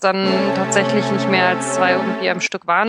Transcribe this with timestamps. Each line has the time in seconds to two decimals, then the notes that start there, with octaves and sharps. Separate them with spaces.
0.23 C3 A3 C#4 A4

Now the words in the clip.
dann tatsächlich nicht mehr als zwei irgendwie am Stück waren.